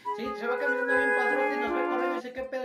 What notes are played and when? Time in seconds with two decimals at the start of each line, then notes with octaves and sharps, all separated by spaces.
0.05 G#4 B5
0.26 D#6
0.46 B4 F6
0.66 F#6
0.81 F#6
0.86 G#4 G#6
1.27 D4
1.68 F4